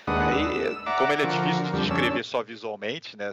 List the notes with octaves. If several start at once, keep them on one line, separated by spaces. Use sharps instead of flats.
D#2 G#3 D4 B4 F#5 D#6
E6
D5 E5 F#5 A#5 D6
D3 F3 F#4 A#4
F2 D3 G3
C#4 D4 E6